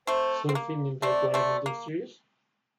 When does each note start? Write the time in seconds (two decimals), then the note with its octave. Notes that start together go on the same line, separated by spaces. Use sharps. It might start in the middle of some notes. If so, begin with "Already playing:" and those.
0.07 A3 C4 C5
0.49 C4
0.55 A#3
1.02 A3 C4 D5
1.34 A3 C4
1.66 A#3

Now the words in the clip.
Surfing in the Warm Industries.